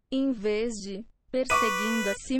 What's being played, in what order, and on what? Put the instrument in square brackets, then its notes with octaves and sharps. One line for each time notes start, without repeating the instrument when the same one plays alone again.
[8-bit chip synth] B4 [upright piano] C#6 D6 D#7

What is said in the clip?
em vez de perseguindo a si